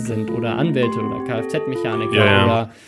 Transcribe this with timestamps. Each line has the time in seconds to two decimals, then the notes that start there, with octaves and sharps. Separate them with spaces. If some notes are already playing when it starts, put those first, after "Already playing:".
Already playing: A3
0.10 A4
0.28 F4
0.46 A3
0.65 A3
0.82 G4 C6
1.01 C4
1.20 G4
1.38 A4
1.56 A4
1.75 F4
1.93 G4 D6
2.12 G4
2.21 C6
2.27 G4 A5
2.36 C6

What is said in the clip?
sind oder Anwälte oder Kfz-Mechaniker ja, ja. oder